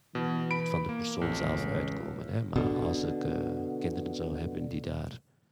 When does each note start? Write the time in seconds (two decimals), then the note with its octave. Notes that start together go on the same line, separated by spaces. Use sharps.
0.15 B2 E3
0.51 B5 D7
0.89 A#3
1.21 A1 F2
1.55 C#2
2.56 B2 D3